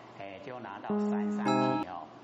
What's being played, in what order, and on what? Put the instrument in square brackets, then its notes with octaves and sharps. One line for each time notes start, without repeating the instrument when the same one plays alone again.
[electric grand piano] G#3
[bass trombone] C3 [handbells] D#4 G#5 E6